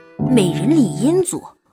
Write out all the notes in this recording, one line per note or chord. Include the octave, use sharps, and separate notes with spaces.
D2